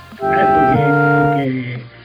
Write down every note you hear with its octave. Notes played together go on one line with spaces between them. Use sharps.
G1 E2 G4 E5 G5
D3 A#4 F5